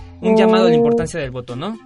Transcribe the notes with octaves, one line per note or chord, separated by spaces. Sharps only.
A3
A#3